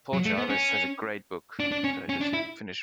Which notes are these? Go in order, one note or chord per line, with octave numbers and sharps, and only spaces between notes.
F#3
A3
B3
C#4
D4
D4
C#4
C#4
D4
E4